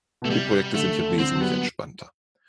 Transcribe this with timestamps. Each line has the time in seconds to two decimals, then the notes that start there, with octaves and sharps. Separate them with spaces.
0.22 B2 A3
0.30 C3 G3
0.75 D3 A3
1.19 D3 C4
1.35 F#3
1.41 G3 B3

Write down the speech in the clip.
die Projekte sind hier wesentlich entspannter.